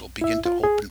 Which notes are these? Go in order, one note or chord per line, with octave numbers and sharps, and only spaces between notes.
E4 E5
F4
G#4